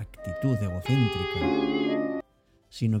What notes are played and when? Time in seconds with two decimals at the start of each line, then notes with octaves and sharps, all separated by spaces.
0.21 D#5
0.86 G4 G#4
1.41 D2 C#4 F4 F#4
1.84 D4 D#5